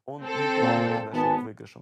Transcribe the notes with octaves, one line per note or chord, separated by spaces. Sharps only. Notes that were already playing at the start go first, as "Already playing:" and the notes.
C4 A4
A#2
G#1 B3 G#5 A5